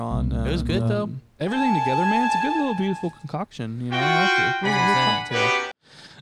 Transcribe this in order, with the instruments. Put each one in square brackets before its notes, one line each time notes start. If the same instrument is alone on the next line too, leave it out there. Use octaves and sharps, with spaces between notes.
[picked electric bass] C2
A#2
[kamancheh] G#5 A5
[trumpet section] F4 F#4 G5
D4 F#5 G#5 B5
B3 C#4 D#4 F#4 G4 B4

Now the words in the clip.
on. It was and, good, though. um, Everything together, man. It's a good little beautiful concoction. You know, I liked it. A That's what little, I'm little saying. cocktail.